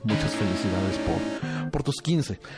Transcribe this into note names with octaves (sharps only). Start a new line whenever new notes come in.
D3 D#3 G#3 C#4 D#4 B4
A2 D#3 E4
E4 C#5 D5
D#3 B3 C5